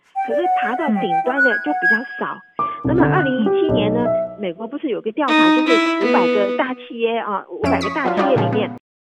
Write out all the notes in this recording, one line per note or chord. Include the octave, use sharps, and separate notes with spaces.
G5
D5
F#5
F#5
E5
G5
G5
E4
F#6
G#6
F#5
G#6
D6
C2
D3
F#6
G4
B1
E5
D#4
E4
B3
F2 C#4 E5 D7 E7
C#6 D#6 B6
F3 F#3 D4 F4
G3 D4 D#4 F4 G4 D5
A#2 C#3 F3 G#3
B3